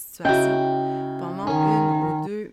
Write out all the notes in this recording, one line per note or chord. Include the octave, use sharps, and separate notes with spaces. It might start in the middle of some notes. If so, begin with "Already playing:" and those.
C#3 D#4 E4 F#4 G5
D#3 C#4 G#5